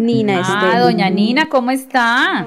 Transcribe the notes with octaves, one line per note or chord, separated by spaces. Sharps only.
C3 C4
F#3 F#4
F3 F4
G#3 G#4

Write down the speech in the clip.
Nina ah, Esther. Ah, doña Nina, ¿cómo está?